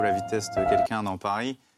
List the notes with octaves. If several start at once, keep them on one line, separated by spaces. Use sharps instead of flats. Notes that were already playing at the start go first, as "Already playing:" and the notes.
Already playing: F5
E5
F5